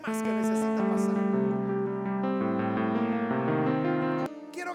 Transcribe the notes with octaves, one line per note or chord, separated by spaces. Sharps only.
A3
A3
A3
A3
G3
G3
G3
C3
G3
G4
G3
G3
C4
A2
A2
A2
A#3
A#3
C3
D#3
C4
F4
C4